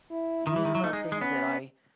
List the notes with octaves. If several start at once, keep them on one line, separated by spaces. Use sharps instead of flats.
E4
D#3 E4
E3
D#3
F#3
A3 D#4
G#3
G#3
B3 C#4